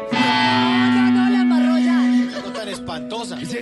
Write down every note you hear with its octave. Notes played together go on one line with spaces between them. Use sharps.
B3 A5